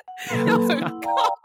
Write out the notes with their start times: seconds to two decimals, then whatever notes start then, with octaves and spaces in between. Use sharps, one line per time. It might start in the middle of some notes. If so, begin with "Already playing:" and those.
0.08 F#5
0.29 F#3 A#3 A4 B4 B5 C6
0.77 E4 F#5
1.02 D5 F5 G5 A#5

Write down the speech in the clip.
要很高，